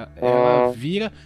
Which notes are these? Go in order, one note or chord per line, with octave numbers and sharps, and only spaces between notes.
B2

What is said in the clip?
É- Ela vira.